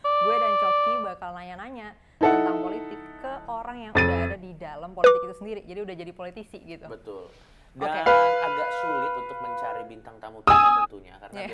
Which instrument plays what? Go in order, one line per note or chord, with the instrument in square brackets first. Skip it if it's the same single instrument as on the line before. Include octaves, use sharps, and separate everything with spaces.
[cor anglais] D5
[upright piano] D#4 E4 A4 E5 F#5
F2 A6 D#7
[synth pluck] B4 D6
[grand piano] B4 F5
[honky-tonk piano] G#5 D#6 [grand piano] E6